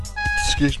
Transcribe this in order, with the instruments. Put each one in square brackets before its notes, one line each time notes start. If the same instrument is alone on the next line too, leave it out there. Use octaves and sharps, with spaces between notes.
[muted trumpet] G#5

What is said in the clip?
Excuse